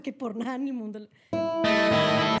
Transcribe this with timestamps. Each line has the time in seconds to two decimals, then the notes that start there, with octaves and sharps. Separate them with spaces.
1.33 E4
1.65 A3 D#5
1.92 A2 D#3 E4
2.17 E4 A4